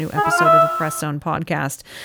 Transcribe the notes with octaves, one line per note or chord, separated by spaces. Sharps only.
G#4
E4
F5
F4
E5